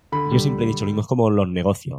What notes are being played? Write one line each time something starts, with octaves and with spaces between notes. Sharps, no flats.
D3 B5
G3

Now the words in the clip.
yo siempre he dicho lo mismo, es como los negocios.